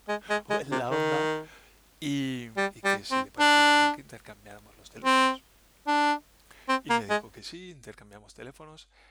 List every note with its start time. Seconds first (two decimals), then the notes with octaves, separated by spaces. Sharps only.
0.09 G#3
0.30 G#3
0.51 G#3
0.72 C3
0.91 D#3
2.57 G3
2.85 G3
3.12 C4
3.40 D4
5.05 C4
5.88 D4
6.69 C4
6.90 A#3
7.10 G#3